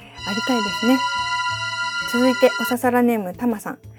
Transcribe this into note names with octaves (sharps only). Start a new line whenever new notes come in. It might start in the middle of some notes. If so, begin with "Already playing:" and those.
B5 F6